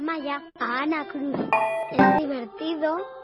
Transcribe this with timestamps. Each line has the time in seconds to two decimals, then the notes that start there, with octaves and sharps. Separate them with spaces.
1.53 E5 A5
1.99 G3 C#4 C5 A5 A#5